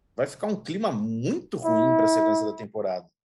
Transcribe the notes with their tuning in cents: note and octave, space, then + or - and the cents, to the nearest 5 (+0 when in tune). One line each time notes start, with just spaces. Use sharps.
E4 -30